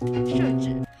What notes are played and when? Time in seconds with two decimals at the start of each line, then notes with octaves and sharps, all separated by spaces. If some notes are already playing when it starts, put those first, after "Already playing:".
0.01 B2
0.16 B2
0.32 C3